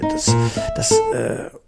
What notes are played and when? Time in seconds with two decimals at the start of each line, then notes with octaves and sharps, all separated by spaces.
0.02 D#4
0.27 A#2
0.57 E5
0.91 A4